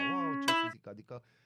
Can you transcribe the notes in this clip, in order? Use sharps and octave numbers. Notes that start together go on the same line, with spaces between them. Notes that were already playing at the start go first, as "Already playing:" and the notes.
Already playing: C#4
E4